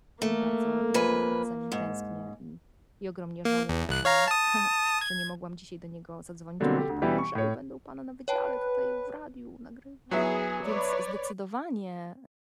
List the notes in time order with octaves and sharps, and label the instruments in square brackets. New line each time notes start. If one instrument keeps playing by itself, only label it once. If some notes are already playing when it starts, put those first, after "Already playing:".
[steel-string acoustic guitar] A3 [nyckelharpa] A#3
[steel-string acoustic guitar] F2 B4 G#5
G#2
[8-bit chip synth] A#3
E2
C2 F#6
C#5 F5 A#5
A5 D#6
G#6
[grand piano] B2 D3 F#3 G3 A#3 C4
G4 A4
D2
B2 E3 G3 B3 E4 G4
C#6
A2 C#5
[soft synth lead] B4 [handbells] C#5 G5 A5
[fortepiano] F#3 B3 E4 [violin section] G#4
[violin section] B4 C#5 D5